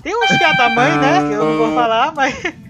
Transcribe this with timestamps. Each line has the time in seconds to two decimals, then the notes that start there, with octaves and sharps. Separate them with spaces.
0.22 G5
0.76 D3
1.40 D#3